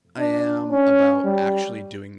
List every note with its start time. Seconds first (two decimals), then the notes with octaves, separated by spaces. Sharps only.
0.19 D4
0.72 C#4
1.25 G3